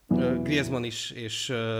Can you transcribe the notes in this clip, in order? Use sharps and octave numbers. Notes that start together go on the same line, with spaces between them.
E2 E3 F#3 B3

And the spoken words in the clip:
Griezmann is és